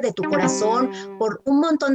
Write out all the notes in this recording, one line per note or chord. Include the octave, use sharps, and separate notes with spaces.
G3 D#4
D4
C4 D#4